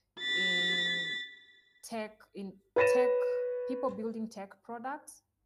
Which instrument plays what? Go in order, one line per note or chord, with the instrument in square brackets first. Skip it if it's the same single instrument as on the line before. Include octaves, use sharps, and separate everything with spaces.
[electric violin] A6 B6
[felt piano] B4 C#5 A6 A#6 D#7 E7